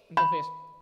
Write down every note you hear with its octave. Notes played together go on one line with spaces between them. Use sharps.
B5